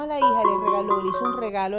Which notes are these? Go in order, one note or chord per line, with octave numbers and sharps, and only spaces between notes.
C#5 B5
F#4 C#6
F#4 C#6
F#4 D#6
C#6
C#5
D#6